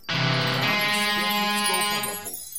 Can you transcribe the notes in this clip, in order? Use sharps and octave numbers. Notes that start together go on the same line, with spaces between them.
C3 E3
G#3